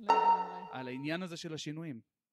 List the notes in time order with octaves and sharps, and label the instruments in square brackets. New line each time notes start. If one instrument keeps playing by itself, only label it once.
[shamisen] A4 A#5